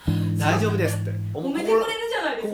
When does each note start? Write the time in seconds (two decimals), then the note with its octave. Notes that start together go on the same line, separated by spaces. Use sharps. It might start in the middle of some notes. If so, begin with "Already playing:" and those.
0.08 G#2 E3 D4